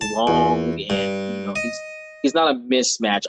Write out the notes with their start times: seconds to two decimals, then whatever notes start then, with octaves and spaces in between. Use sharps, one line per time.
0.01 A5
0.27 E2
0.90 G2
1.56 D#5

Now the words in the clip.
long and you know he's he's not a mismatch.